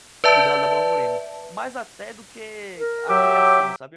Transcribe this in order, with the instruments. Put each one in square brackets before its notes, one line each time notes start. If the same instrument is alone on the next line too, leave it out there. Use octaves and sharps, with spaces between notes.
[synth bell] B4 D5 E5 A5
[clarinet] A#4
[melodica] F#3 G4 E5 [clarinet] D6